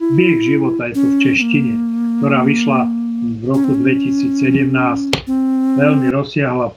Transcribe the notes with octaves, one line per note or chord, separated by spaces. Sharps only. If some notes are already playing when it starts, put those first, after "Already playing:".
Already playing: E4
C#4
C4
A#3
C#4
C4
C#4
C4